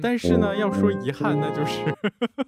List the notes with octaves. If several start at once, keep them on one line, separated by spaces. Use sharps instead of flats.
F2 G3 C4 G4 C5
G2
A#2 D3 F3 G#3 D#4 G#4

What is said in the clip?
但是呢，要说遗憾，那就是